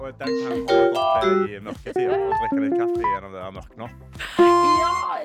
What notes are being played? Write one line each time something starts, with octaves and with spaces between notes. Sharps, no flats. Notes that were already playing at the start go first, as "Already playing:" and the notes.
C4 A#4
F4 G4 A#4 C#5 G5
E5 F5 G5 B5 D6
G3 F#4 G4 E6
F#4
G4
A5
C#4
F4
B5
F4 C6